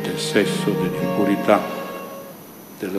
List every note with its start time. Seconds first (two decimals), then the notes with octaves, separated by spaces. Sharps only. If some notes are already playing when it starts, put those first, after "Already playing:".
Already playing: D#3 G#3 A#4
0.39 D#3 F#3 A#3
0.92 C#3 F#3 A#3 C#5